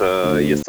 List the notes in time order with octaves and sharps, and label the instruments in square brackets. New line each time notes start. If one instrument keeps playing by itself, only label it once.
[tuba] D2